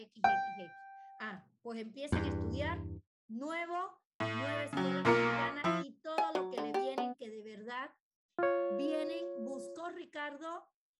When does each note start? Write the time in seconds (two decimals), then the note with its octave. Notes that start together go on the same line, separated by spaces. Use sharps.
0.24 G5
2.12 E2 G2
4.20 A2
4.73 C#3 F#3
5.05 B1 A#3 F4 A#4 F6 C#7
5.64 F3 E4
6.18 G#5
6.35 F#3
6.58 D3
6.74 G4
6.98 B3
8.39 F4 C#5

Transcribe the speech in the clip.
X, X, X. Ah, pues empiecen a estudiar nuevo, nueva escuela mexicana y todo lo que le vienen que de verdad vienen, buscó Ricardo